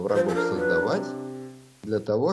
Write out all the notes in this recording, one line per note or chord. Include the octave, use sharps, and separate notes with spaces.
B4
F3 C5
A4
D4 A#4
F#3 B4
D4
C3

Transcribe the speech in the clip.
врагов создавать для того,